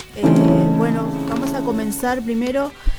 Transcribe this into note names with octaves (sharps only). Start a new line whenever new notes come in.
C#3 E3 A3 C4 C#4 D#4